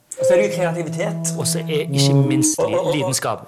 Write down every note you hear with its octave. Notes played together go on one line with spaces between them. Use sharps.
C5
E3
C#3
D#4